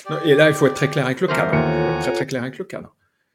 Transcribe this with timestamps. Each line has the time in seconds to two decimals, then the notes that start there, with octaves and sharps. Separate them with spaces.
0.05 G4 D5
1.28 E2 A3 C#4 A#4 C5
1.53 D#2 F4 A4 C#5 F#5 G#5 A#5 C#7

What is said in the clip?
et, là, il faut être très clair avec le cadre. Il faut être très très clair avec le cadre.